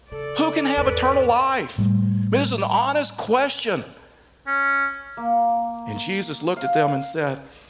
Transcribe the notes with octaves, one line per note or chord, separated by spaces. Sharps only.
C#3 A4 D5
E2 G#2 B4
A2 G3 A3
C#4
A#3
F5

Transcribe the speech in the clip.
Who can have eternal life? I mean, this is an honest question. And Jesus looked at them and said,